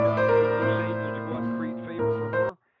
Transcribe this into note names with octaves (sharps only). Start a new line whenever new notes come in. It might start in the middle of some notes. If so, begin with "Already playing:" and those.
Already playing: A2 D5
C5
A#4
A2 C5
A#2
A2 A#4
C5